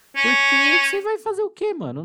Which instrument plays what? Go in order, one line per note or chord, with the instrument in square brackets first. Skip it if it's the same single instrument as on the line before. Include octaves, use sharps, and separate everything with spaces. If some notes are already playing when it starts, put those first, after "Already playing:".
[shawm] C#4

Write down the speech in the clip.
Porque você vai fazer o quê, mano?